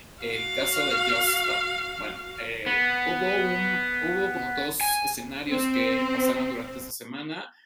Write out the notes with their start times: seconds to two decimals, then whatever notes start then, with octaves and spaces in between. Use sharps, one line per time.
0.20 F#4 F5
2.66 B3
4.81 G#5
5.49 C4